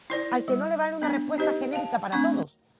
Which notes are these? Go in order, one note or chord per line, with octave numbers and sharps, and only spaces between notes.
E4 C5 D5
G3
B3 D4
D#4 G4 C5 D#5
F5 A5
A3 C4 D4 C#6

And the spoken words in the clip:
al que no le vale una respuesta genérica para todos.